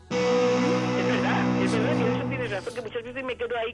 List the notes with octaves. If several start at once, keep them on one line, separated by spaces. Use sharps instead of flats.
B1 B3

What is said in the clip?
Ujú, Es verdad, es verdad que eso tienes razón, que muchas veces me quedo ahí